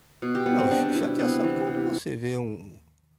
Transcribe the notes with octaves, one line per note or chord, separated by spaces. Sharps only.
B2
G4
G3 B3
C4
B2 D4
B3 E4
C3 B3
E3
C3